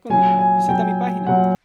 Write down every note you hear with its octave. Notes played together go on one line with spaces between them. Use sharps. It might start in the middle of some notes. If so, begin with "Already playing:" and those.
A#2 F#3 G#5
G#5
A#2 F#3 G5
A#2 F#3 F#5